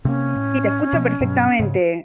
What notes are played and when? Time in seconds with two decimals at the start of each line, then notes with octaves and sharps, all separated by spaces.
0.05 C3 A3 A#3 C#4
0.36 A2
0.93 B2 F3
1.21 G2 B2 F#3
1.59 G#2 C#3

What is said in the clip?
Sí, te escucho perfectamente.